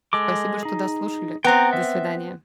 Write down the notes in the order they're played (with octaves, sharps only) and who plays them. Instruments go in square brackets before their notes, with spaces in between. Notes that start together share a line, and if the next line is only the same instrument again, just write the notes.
[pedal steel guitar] G#3 A4 D6
D#4 G#4
[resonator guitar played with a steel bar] B3 C4 [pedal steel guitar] G5 A#5
[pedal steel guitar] E5